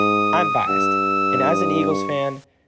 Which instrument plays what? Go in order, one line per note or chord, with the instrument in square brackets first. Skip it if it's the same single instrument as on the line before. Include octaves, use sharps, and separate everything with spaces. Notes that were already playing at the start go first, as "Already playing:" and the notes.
Already playing: [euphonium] G#2 [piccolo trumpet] D#6
[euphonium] G2 [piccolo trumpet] E6
[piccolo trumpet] D#6
C#6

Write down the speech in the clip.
I'm biased, and as an Eagles fan,